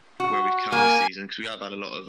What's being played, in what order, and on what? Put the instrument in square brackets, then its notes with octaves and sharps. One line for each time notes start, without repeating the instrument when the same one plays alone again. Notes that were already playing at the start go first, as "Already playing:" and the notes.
[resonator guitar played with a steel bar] F#4
[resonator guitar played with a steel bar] A#3 [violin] G#5